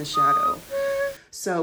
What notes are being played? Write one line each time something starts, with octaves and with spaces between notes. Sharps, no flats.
D#6
C#5